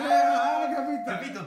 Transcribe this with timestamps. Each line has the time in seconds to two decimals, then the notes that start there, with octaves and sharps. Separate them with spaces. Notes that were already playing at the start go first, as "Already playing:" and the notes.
0.10 F5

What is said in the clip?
Sofia, capito? Capito?